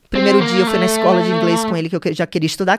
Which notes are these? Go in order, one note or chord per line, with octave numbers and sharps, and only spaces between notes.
C4
A#3
A3